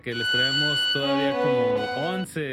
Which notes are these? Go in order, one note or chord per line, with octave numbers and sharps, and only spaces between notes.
F#6
C#4
B3
F#5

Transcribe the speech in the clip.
que les traemos todavía como 11